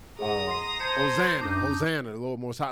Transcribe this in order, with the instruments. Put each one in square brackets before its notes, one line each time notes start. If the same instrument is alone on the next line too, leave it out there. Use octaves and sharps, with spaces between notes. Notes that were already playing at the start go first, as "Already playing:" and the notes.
[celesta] G#4 F#5 [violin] A#5 D#6
[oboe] D#5 [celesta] C6 C7
[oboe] C5 [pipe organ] A5 G6 G#6 [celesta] C#7
[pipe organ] F#2 D4 G6 [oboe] D#4 [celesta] D6